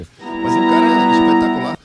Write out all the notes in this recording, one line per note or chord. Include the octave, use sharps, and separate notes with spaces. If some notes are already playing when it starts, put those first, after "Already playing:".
G3 B3 E4 A#5